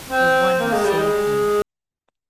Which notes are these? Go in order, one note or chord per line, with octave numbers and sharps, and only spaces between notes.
C4
A#3
G#3
G3
G#3